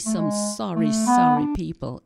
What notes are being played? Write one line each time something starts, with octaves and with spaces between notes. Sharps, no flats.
A3
G#3
A3
B3
D4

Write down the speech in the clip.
some sorry, sorry people.